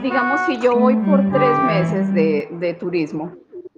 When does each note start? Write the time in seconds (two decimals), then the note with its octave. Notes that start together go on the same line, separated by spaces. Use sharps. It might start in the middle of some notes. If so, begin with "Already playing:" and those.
Already playing: B3
0.10 F#4
0.72 A3
1.01 G3
1.31 D3 G4
1.62 E3
1.92 G3